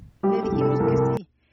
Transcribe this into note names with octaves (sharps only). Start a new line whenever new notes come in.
G3 G4
A4
C2
A4
C2 A#4